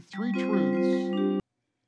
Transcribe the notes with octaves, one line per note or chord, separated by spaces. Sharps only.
G3
C4 F4 C5
G3
C4 F4 C5
G3
D4 G4